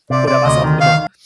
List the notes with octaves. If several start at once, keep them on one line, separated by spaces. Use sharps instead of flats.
C3 D5
C3 D5
D2 D#5
D#3
D#3 F5